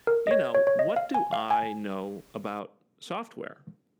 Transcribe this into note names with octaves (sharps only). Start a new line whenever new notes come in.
A#4
D#5
C#5
C#5
C#5
D#5
F5
G#5
F5
G#5